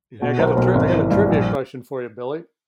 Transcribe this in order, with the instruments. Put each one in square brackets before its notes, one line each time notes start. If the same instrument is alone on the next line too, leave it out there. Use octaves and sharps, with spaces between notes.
[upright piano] B2 F#4
B1 A#4 C5
B1 A#4 C5
G#1
E3
G2
A#1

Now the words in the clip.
Yeah. Hey, I got a tri- I got a trivia question for you, Billy.